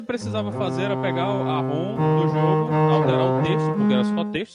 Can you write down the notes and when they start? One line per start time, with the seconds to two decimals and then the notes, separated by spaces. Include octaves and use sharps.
0.18 G#2
0.54 C3
1.98 D#3
2.33 D#3
2.70 D#3
3.05 C3
3.40 D#3
3.76 G#3